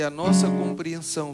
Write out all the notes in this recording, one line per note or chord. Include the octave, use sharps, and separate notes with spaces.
C#3 F#3 G#3 D4